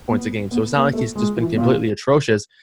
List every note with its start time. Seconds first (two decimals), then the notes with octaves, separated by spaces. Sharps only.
0.09 B3
0.51 B3
0.73 A#3
0.93 A3
1.16 G#3
1.36 E3
1.53 B2
1.58 A#2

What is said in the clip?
points a game. So it's not like he's just been completely atrocious.